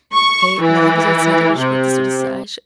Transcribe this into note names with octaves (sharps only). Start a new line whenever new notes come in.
C#6
E3
C3